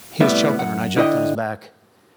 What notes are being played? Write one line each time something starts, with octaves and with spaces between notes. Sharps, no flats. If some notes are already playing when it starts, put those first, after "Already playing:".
C2 A2 G3 B3 E5
F#2 F#5
D3 E4 A#4 D#5 G5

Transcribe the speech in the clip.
he was choking her, and I jumped on his back,